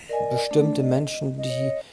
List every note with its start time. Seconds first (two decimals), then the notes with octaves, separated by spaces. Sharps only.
0.09 A#4 D5 D#5 G#5
0.51 A3 D4
0.80 D#5
1.38 D#5
1.49 C#5